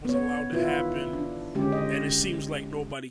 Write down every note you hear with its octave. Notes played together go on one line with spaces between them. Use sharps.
B3 C#5
D#3 E4 F4 B4
D4
D3 G#3 C#4 G4
D#5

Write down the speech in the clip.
was allowed to happen and it seems like nobody